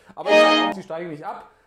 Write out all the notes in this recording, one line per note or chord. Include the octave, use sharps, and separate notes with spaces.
A#3 D#4 G#4 D#5